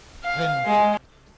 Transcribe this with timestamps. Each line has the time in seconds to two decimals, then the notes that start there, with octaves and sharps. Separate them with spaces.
0.24 F5
0.65 G#3